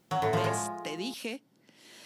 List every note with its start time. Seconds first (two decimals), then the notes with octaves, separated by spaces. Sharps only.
0.11 F#3
0.22 A2
0.33 F3
0.44 G#3